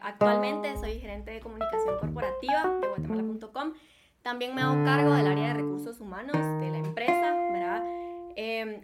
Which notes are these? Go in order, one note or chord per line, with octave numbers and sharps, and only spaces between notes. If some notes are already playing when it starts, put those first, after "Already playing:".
G#3
E5
A4
D5
D#2
C5
G#5
F#4
C5
D#2
A3
D3
D#3
F4